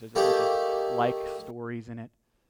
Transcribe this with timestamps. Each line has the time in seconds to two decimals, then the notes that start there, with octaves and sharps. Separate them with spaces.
0.15 A3 A#3 D#4 G4